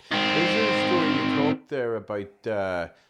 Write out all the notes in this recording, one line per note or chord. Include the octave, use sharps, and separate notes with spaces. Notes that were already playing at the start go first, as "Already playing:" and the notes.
D#3 C4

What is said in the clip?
Is there a story you talked there about uh,